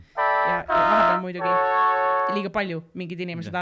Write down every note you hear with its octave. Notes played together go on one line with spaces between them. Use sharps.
A4 D5 E5 G5 B5
D#4 F4 E5
F#4 A4 C#5